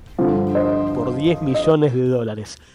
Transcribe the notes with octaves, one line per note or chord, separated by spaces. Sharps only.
G2 D3 F3
C5 D#5
D#5